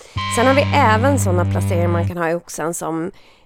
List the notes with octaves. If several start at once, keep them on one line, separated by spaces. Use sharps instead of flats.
G2 C6